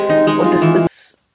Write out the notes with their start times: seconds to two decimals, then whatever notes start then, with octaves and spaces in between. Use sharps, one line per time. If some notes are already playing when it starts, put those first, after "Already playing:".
Already playing: G#3 C4 G4
0.09 D#4
0.27 G#3
0.44 F4
0.62 E3